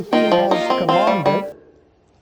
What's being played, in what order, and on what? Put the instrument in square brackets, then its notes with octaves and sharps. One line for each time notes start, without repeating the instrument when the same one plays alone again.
[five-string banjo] D#3 [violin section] F4 D#5 G5
[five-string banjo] F3
[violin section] A#3 F4 D#5 [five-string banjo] D#4
[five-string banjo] C4
[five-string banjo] C4 [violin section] F4 C5 F5
[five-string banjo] G3
G3